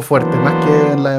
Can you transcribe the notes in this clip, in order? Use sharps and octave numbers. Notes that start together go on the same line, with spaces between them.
E3 F#3 A#3 B3 D4 C5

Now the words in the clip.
fuerte, más que en la